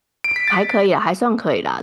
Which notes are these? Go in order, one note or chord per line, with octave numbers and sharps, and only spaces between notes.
D7
B6
A6